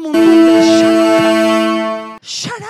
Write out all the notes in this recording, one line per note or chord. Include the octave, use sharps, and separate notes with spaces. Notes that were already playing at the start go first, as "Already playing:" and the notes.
A3 E4